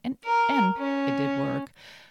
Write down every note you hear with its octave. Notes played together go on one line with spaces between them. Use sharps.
A#4
C#4